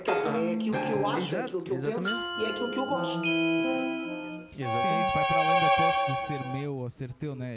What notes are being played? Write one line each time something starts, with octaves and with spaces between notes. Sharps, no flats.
G#4 A4 D#5 F5 F#5 A5
A3
C#2 D3 C5 G5 G#5
F4 F6 F#7
G#2
E3 F3
E4 D#7 G7
C4 G7
F3 D#4
C#5 G5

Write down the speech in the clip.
Quer dizer, Ah. é aquilo que eu acho, é Exato, aquilo que eu exatamente. penso e é aquilo que eu gosto, não é? Sim, Exatamente. é isso, vai para além da posse do ser meu ou ser teu, né?